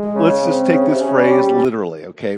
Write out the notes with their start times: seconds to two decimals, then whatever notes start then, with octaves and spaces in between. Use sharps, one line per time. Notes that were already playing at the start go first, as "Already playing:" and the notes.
Already playing: G#3
0.16 C#3
0.44 C4
0.72 C#3
0.87 C3
1.01 C#3 C#4
1.16 G3
1.30 G3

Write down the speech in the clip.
let's just take this phrase literally, okay?